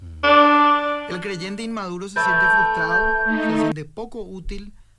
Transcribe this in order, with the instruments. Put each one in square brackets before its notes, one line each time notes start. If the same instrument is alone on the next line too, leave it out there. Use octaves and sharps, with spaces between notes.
[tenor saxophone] D4
[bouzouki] A3 B4 A5 [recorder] G6
[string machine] A3 D#4